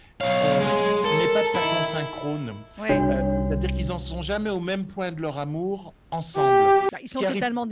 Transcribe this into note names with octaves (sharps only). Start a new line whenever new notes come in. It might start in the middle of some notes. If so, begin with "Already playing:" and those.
B1 C#5 F5
G#3 G#4
A4 A#4
D#3 E4
C2 D4 F#4 C#5
G4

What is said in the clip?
Euh, mais pas de façon synchrone. C'est-à-dire qu'ils en sont jamais au même point de leur amour ensemble. Bah, ils sont totalement arrive...